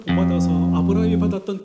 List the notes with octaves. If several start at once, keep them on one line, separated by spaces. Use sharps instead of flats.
F2